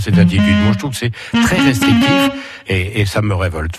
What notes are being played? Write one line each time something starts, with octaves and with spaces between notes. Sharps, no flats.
F3
G#3
A#3
C#4
C#4
A#3
C#4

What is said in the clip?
cette attitude? Moi, je trouve que c'est très restrictif et, ça me révolte.